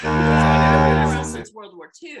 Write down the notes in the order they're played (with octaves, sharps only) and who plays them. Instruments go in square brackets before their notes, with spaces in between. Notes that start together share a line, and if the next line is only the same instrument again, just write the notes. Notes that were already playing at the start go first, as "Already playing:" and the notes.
[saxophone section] D#2